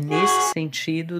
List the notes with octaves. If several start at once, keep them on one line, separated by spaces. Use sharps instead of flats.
F#4 G#4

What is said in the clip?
nesse sentido